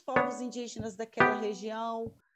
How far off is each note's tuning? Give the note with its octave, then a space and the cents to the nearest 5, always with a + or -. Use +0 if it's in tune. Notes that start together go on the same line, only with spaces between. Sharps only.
B3 +0 D4 -20 C#5 +0
B3 +0 G4 +0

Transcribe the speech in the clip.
povos indígenas daquela região,